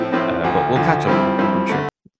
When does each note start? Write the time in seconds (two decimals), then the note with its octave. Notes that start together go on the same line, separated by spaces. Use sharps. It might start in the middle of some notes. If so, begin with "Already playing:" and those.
Already playing: A2 F3 C4 E4
0.12 A2 F3 C4 E4
0.44 D2 D3 F3
0.75 D2 D3 F3
1.07 G2 F3 C4 E4
1.38 G2 F3 C4 E4
1.69 D3 A3